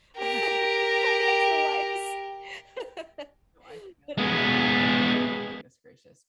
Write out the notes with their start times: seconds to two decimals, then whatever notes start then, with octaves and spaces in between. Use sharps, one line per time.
0.17 G4 A#4
4.18 G#3 B3